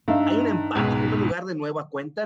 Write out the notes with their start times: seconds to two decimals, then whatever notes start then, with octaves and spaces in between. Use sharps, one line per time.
0.08 G2 D#4 E5 F5
0.75 C#2 G#2 B2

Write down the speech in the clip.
hay un empate en primer lugar de nueva cuenta.